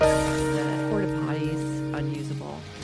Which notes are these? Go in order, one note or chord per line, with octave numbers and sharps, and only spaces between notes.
C#3 D#4 A#4 D5 D#5 A5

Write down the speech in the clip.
The porta potties unusable.